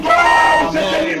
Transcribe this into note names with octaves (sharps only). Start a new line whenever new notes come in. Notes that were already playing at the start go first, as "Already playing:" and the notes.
E5
F5
A#5